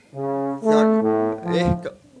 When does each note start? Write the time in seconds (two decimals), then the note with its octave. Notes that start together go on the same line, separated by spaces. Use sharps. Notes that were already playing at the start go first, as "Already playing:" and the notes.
0.14 C#3
0.62 A3
1.01 A2
1.44 F3